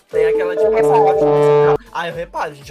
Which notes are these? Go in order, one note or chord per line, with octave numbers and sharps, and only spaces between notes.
A4 C5 D#5
D#4
A4 C5 D#5
D3 A4
C5 D#5 G5
D3 A4
C5 D#5 G5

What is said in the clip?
Tem aquela de eu passar embaixo da Ah, eu reparo, gente.